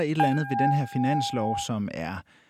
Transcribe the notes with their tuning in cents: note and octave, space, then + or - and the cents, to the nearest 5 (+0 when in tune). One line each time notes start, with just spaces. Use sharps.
G5 +45